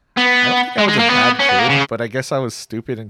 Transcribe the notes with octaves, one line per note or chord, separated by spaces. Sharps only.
B3
G#3
G#3
A#3
B3
C#4
B3
A#3
C#3